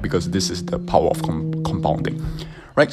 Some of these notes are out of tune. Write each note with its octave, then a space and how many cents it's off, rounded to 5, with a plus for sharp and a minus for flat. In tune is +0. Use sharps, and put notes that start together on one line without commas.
F3 +15
D#3 +35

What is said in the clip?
Because this is the power of com- compounding, right?